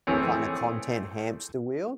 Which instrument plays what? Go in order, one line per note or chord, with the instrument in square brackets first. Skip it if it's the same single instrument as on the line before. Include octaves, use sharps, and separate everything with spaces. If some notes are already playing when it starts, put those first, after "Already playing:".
[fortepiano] E3 A3 C4 G#4 C#5